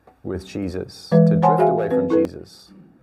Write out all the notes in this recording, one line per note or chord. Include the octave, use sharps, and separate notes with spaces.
E3 G#3 B4 E5
C5 C#5 F#5 G#5 A5 C6
F#4 G#4 E5 F5 G#5
C4 B4
E4 A4 B4